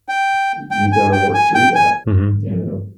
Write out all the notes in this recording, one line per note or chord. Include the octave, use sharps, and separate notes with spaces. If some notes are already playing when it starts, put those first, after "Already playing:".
G5
G5
G#5
G5
G#5
G5
G#5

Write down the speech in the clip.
you got to work through that, hmm you know.